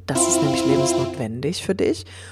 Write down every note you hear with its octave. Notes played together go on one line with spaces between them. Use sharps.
C4 E4 F4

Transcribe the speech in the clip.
Das ist nämlich lebensnotwendig für dich.